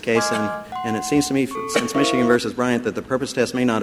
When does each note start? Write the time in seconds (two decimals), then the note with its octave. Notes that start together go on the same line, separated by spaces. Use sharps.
0.15 D#5 G#5 C6 D6 F6 G#6
0.72 F#5 C6
1.51 A4 C#6
1.95 E4 A#4 C5 E5 F5 C#6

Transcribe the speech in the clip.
case, and, and it seems to me, since Michigan versus Bryant, that the purpose test may not